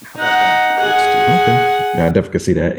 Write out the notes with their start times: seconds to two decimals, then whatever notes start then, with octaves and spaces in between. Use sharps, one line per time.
0.16 D#4 F#5
0.77 G#4 F#5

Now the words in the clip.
How about that? Let's. Okay. Yeah, I definitely see that.